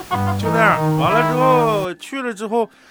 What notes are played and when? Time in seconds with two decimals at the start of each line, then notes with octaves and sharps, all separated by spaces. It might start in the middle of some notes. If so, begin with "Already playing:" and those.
0.11 G2 B3
0.43 E3 D#4
0.76 D#3
1.07 D#3 E4
1.40 D#4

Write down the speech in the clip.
就那样。完了之后去了之后，